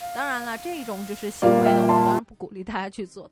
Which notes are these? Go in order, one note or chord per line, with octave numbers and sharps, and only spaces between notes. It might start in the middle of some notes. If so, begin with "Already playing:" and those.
Already playing: F5
A#2 G3 A#3 D5 F5
E5 G5
A5 C6